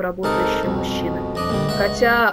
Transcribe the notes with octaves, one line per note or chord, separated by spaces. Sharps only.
C#2 C3 D#4 A4 A#4 D#5
C2 F2 B2
F2 D4 D#5 D#6
A#2 D3 G3
C#2 E5 F#5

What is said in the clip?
работающие мужчины. Хотя,